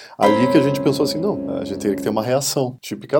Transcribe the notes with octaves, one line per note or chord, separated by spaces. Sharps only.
C#2 F#2 C4 C#4 C5 B5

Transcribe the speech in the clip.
ali que a gente pensou assim: não, a gente teria que ter uma reação típica